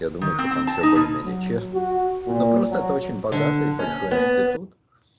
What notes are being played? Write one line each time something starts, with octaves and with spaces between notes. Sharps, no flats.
D#3
C4
C4
A5
D#4
B2
F#3
F#4
A#2
F#3
D3
C#4
B3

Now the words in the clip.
Я думаю, что там все более-менее честно. Но просто это очень богатый большой институт,